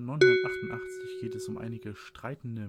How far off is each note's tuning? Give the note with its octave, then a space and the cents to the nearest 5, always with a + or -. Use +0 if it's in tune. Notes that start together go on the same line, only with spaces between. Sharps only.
F#4 +10